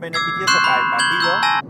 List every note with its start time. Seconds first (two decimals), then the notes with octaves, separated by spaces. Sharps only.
0.13 D6 E6 G#6 C7
0.47 C6 C#6 F#6 G6 C7 E7
0.64 B5
0.99 G6 G#6 F#7 G7
1.20 A#5 E6 G6
1.43 G#5 A5 E6 A#6